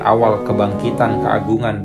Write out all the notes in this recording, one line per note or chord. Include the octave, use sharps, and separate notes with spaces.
B2 B3
B2
G#3 B3
G#3
B2 C#4
B2